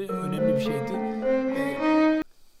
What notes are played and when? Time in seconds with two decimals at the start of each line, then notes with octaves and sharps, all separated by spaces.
0.09 F#3 A#4
0.38 A3 C5
0.66 A#3 A4
0.94 A3 C#4
1.22 C4 C5
1.51 C#4 A#5
1.79 D#4 A#5